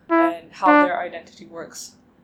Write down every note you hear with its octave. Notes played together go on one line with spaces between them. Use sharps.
E4
D4